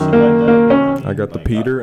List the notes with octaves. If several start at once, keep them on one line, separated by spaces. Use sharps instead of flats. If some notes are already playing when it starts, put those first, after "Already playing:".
Already playing: F#2 D#3
A#3
A#3
C#4